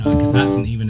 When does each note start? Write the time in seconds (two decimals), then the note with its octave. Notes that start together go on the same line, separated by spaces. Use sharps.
0.05 D3
0.33 G2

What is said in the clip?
because that's an even